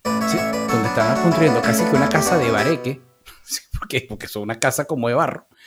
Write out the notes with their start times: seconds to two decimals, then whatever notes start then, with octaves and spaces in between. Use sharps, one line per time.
0.05 A1 B4 D5
0.21 C#5 E5
0.30 F#5
0.37 A1 C#5 E5
0.53 B4 D5
0.68 F#3 A4 C#5
0.84 B3 D4
1.00 A3 C#4 E4
1.16 D4 F#4
1.31 C#3 C#4 E4
1.47 B3 D4
1.63 A3 C#4 E4
1.78 B3 D4
1.95 E2 C#4 E4
2.15 G4
2.26 B2 D4 F#4
2.42 C#4
2.57 E4 G4